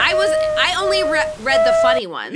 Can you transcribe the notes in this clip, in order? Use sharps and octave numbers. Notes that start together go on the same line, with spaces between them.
D#5
D#5
E5